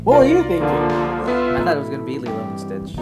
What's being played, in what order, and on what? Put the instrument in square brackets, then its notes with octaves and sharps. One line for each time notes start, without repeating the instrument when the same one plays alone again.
[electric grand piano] F4 A#4 D5
[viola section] D3 F3 A#3
[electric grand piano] B3 B4 [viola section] F4 E5